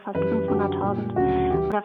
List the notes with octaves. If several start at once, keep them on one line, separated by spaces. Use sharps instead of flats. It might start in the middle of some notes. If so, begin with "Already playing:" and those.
F#2 E3 G3 B4
F#2 D3 F#3 G4
A#2 G3
D2 C#3 F#3 F#4
E3 G3 G4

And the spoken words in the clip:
fast 500.000 oder